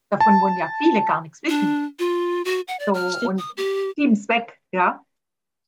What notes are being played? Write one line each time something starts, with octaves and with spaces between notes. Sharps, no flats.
A5
D4
F4
F#4
F#5
D5
F6
D#6
G4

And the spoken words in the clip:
Davon wollen ja viele gar nichts wissen. So, Stimmt. und es weg, ja.